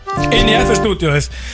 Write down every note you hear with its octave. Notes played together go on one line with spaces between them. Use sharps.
G4
D3 F4
G3
G3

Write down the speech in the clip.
inn í FS-stúdíóið